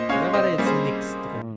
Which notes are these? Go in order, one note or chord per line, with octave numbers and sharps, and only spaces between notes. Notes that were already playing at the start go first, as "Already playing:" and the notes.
Already playing: A#2 C5 D#5
G#3 C#4 C#5 F5
C3 C5 D#5
G3 A#3 C#4
G#4 C5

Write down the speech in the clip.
Oder war da jetzt nichts drin?